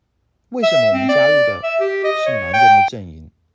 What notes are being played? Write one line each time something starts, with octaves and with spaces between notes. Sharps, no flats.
E5
C4
D5
E5
G4
D#5
C#5
G5